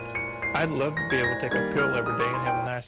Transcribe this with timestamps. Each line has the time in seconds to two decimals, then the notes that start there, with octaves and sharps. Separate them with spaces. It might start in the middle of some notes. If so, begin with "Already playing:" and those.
Already playing: A#2 D#7
0.15 C#7
0.42 C7
0.97 A#6
1.10 G#6
1.24 A#6
1.51 D#3 G3 A#3 G#6
1.78 F6
2.06 D#6
2.20 C#6
2.33 C6
2.46 G5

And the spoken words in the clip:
I'd love to be able to take a pill every day and have a nice